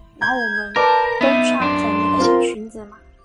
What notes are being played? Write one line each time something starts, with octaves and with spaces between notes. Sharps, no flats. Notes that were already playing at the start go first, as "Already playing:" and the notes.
A#5 G6 G#6
A#4 B4 D5 A5 D6
B3 D#4 E5
F#2 D4 C6
C4 F4 A#4